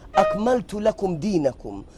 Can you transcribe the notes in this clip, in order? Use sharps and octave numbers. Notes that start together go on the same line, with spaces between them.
D#5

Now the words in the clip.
akmaltu lakum dinakum.